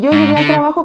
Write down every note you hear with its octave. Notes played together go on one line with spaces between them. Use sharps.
G#2
D3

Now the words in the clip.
yo llegué al trabajo